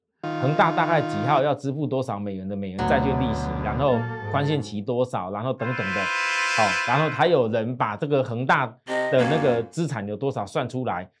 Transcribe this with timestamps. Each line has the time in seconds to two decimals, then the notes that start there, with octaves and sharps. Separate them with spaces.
0.24 D#3 F4
2.79 D2 G2 B2 F#3 A3
3.88 A#2 A#3 A4
4.18 G#2
5.60 E4 F4 B4 C5
8.89 C3 D#5
9.18 F#2 A#3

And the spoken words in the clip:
恒大大概几号要支付多少美元的美元债券利息，然后宽限期多少，然后等等的，好，然后还有人把这个恒大的那个资产有多少算出来。